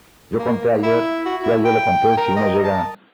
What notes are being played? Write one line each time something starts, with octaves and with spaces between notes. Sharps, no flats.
A#3
E4
F#4
E4
G5
A#4
D#5
A5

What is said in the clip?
Yo conté ayer, si ayer lo conté, si uno llega,